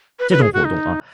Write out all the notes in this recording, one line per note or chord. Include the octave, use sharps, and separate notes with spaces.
B4
B4
G#4
F#4
D#4